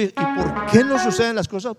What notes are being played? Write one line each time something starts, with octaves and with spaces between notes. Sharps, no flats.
C#4
D2
G#3
G#6
F#4